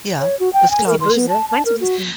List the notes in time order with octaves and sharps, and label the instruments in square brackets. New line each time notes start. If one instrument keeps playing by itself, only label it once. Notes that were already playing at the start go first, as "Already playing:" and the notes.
[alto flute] C#5
F#4
G5
G#5
A#4
C6
B3
A5
A5
A#4
F#4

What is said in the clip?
ja, das Ist die glaube ich. böse? Meinst du, die ist böse?